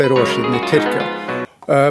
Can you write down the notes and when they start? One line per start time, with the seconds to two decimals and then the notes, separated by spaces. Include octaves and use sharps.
0.04 B4
0.16 C#2 C#3 F#3 C#5
0.30 A#4
0.44 G#4
0.54 F#4
0.63 F4
0.72 G#2 F3 D#4
0.86 B3
1.00 F4
1.28 B2 F#3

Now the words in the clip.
flere år siden i Tyrkia. Uh,